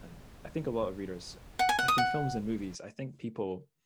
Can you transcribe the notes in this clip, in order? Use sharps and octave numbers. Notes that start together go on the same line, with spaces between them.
F#5
G#5
F#5
D#6
F#5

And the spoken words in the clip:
And I think a lot of readers, like in films and movies, I think people